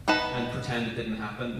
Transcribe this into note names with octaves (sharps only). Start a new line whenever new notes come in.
B3 D#4 B4 A5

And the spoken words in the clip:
and pretend it didn't happen.